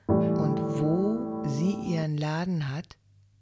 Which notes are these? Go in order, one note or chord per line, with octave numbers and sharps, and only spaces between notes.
A2 E3 G3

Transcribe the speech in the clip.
und wo sie ihren Laden hat.